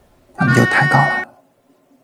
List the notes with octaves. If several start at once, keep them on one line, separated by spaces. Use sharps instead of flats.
G4
F#4